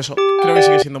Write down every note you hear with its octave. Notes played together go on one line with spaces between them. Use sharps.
G4 D6
F#5 G5
G4 D5 F#5